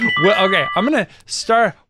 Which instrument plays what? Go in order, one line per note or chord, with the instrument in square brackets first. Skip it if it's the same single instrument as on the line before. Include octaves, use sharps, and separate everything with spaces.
[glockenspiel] B6
F#7
D6
G#6